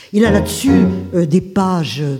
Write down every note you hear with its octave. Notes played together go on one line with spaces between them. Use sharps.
E2 C3 D#3 A3 D#4
F#2 D#3 G3 B3 F#4